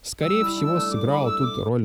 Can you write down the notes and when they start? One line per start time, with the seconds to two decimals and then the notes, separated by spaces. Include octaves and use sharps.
0.22 G3 E6
0.40 E4
0.56 D4
0.73 A3
0.91 D6
1.08 B5
1.19 D6
1.25 E6
1.42 D6